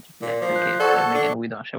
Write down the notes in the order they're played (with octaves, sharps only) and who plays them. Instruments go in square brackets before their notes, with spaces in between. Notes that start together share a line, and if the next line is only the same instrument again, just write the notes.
[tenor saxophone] A#2
F3
[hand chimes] F#6 G6
[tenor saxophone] A4 [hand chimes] D5 F#5 C#6
[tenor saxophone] D4